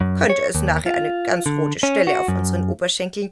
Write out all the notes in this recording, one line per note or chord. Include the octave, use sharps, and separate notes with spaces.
F#2
C#5
D#2
F4
D3
C#4
F#4
F#2